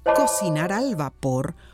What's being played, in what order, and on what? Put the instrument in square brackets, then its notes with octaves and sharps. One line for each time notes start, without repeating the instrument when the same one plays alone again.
[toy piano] C5 C#5 D#5 A5 B5 D6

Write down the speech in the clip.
cocinar al vapor,